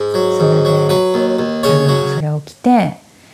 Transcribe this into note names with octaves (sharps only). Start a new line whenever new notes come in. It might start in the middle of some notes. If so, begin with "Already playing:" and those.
Already playing: G#2
F#3
G#2
F#3
F#3 B4
D#2
D#2
C#3 C#5
F#3